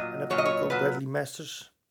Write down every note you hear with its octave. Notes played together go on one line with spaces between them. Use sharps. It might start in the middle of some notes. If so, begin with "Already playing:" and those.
Already playing: A#2 F#3 D#5
A#2 F#3 C#5
D#5
C#5
A#2 F#3 B4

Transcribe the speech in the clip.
En dan heb ik natuurlijk ook Bradley Masters,